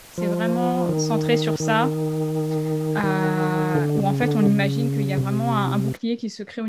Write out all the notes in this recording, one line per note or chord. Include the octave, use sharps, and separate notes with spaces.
F3
D#3
D#3
D#3
D3
C#3
D3
C#3
C3